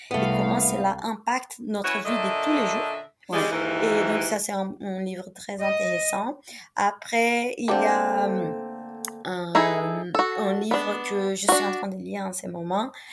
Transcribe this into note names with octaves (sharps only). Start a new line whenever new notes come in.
C2 A3 B3 F5
C#4 E4 F#4 B4 C#5
A#2 D3 C#4 D4 D#5 E5
C#3 G3 G#3
D#2 G#2 E3
D#5
D3 A3 A#3 C4 D4 G4 A4
D#4 E4 G#4 A4
F#4 A4
B3 D4
D4 F#4